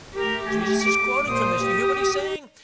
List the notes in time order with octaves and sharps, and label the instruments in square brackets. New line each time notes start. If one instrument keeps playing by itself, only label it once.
[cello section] A3 G4 [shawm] A#4
[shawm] G#5
D6
[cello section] A#2 C5 [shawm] D#6
[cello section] G4